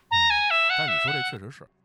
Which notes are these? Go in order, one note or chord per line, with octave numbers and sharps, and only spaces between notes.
A#5
G#5
E5
F#5
E5
F#5